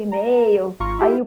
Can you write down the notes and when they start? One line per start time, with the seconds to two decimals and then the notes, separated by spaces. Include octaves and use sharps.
0.12 A#5
0.80 G#1 F4 A#5 C#6
0.99 E4 F4 G4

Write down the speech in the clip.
e-mail, aí o